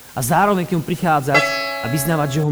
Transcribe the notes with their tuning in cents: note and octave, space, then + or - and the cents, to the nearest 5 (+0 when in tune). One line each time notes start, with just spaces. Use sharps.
C#4 +0 E5 +20